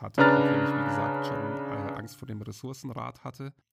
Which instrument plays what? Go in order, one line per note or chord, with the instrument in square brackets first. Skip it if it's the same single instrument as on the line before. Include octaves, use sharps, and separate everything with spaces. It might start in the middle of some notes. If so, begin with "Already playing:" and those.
[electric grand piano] C#3 D4 B4 A#5 F6 A6